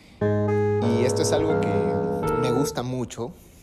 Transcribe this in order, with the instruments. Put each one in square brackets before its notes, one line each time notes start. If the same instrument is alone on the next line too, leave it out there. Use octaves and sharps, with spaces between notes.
[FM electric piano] G#2 [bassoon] G#3
[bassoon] G#4
[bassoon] C#2 [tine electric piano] A#2
[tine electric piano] E2 G2 F5
D#2 A4 A#4